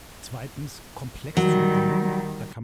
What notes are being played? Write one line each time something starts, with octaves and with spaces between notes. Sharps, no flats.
D#3 F#3 G3